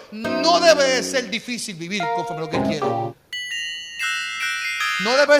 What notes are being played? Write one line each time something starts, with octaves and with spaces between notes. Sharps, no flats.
F#2 D#4 C5 E5
A#4 F5
A1 F#2 C3 G#3
A#2 C#3 G4
B6 F#7
A#6 F7
E6 F#6 G6 A#6 C7 E7
F#6 G6 A#6 C7 D7 E7
C7 D#7
D#6 E6 G#6 A6 D7 G7